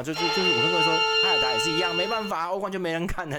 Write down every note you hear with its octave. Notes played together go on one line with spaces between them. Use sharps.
A4 F6